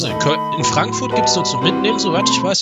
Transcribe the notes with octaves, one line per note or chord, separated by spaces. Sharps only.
D#3 A3 D#4 A4 B5
A2 F#3 B3 F#4 B4
C6
B5
G3 B3 F#4 B4 D#5 A5
B5
E3 G3 C4 F#4 C6
B5
B2 A3 C4
C6
B5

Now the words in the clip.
Also in, Köl in Frankfurt gibt's nur zum Mitnehmen, soweit ich weiß.